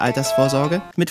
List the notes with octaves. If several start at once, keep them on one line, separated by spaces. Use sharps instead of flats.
A3
E4
C#4
F3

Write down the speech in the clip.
Altersvorsorge mit